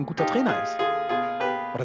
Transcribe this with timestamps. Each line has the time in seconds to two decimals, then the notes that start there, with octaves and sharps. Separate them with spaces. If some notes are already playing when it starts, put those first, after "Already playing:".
Already playing: D2
0.18 F3 D#4 G4
0.48 G#3 F4 G#4
0.79 D3 F4 G#4
1.09 B2 F4 G#4
1.40 B2 G4 B4